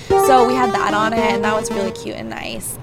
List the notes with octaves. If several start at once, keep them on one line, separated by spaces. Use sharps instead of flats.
G4 A#4
A4
A4
A4
G4
D#4
A#3 A#4
A3
A3